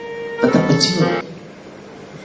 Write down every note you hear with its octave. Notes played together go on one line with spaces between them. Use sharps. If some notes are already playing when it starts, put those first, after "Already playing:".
Already playing: A#4
A#4
B2 A4
A#2 F3